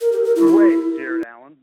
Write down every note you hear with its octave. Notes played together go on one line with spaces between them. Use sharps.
A#4
G4
A#4
E4
E4